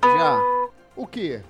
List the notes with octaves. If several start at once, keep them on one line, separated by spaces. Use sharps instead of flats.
B3